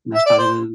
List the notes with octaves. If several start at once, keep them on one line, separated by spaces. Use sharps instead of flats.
E5
D5
C5